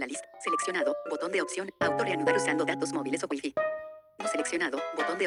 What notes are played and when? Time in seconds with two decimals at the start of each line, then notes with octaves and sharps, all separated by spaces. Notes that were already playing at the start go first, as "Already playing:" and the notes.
0.15 E5
0.34 G5
0.47 D6
0.62 F5
0.80 D5
1.06 B4
1.19 C5
1.40 F#4
1.81 C#3 D5
2.27 B4
3.57 D#5
4.20 G#4 E5
4.39 B3
4.77 G#4 B4 E5
4.99 G#3 F4 D5 F#5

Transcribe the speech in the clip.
la lista. Seleccionado, botón de opción, auto reanudar usando datos móviles o Wi-Fi. No seleccionado, botón de